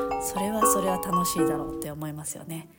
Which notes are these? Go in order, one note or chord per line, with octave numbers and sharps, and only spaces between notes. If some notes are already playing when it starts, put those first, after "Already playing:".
Already playing: C#4 G#4 B4
G5 A#5
G#5 B5
C#4 G#4 B4 A#5 C#6
G#5 B5
A#5 C#6
C#4 E4 A#4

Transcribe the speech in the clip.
それはそれは楽しいだろうって思いますよね。